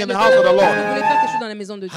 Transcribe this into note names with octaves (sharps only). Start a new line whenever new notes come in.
C5
G#3 G#5
A5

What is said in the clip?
à in the lever house la of the main, Lord. Parce que vous voulez faire quelque chose dans la maison de Dieu.